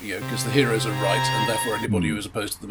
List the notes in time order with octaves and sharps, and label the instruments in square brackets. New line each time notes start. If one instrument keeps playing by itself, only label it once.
[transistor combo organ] C3
[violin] A#5 G#6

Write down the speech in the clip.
You know, because the heroes are right, and therefore anybody who is opposed to them